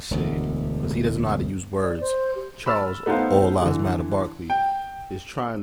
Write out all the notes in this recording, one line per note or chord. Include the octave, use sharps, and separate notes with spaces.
E1 D2
D5
C5
G4
B5 E6 F6 A6
A3 B3 D#4 C5 F5
D3 E3
G5